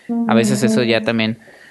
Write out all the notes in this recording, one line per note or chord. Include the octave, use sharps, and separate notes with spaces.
A#3
A3
G#3
A3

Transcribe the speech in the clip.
a veces eso ya también